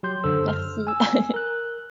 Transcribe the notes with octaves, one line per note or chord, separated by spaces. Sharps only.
F#3 G4 C6 G6
F#2 D3 A4 C5 E6
F6
G#5 E6
A#4 F#6